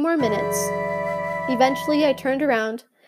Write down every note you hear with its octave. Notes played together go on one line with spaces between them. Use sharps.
F#1 E3 D5 E5 B5 G6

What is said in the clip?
more minutes. Eventually, I turned around